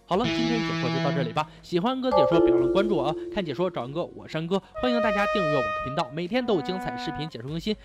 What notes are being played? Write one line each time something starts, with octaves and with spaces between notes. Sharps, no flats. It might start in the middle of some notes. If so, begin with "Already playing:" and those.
E3
C5 D5 G#5 A5 D6
E4 F4 A4
D#5
B3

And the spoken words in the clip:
好了，今天解说就到这里吧。喜欢哥解说，别忘了关注我啊！看解说找安哥，我是安哥，欢迎大家订阅我的频道，每天都有精彩视频解说更新。